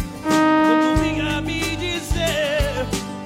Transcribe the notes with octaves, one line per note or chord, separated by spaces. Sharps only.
D#4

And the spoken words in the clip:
quando vinha me dizer